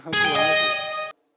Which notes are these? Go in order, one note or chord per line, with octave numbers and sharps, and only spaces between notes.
G#4
G5
D#5